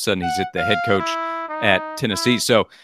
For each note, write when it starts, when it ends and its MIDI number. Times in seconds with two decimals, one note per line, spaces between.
0.22 0.45 78
0.57 0.94 77
0.99 1.45 64
1.48 1.96 63
2.12 2.37 64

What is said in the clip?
sudden he's at the head coach at Tennessee. So,